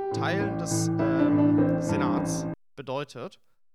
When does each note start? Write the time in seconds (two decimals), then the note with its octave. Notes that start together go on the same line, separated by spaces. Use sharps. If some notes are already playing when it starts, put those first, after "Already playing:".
Already playing: G4
0.11 A2 E3
0.41 A1
0.70 A2 E3
0.99 A1 E4
1.19 D4
1.28 A2 E3
1.38 D4
1.58 A1 C4
1.87 G2 E3
2.17 A1